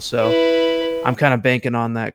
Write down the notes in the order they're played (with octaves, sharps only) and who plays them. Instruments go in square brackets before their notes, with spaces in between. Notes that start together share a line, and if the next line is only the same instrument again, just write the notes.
[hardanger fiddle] E4 B4